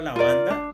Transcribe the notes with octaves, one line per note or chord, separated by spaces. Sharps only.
F4 A#4 D5
D4